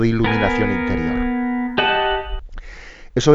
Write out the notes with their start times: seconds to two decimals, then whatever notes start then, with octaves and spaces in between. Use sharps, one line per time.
0.24 B3 A#4 G#5
1.78 G4 D#5 F#5 A5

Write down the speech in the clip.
de iluminación interior. Eso